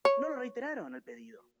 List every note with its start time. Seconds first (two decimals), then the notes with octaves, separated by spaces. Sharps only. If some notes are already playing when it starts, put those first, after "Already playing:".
0.05 C#5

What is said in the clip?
No lo reiteraron al pedido.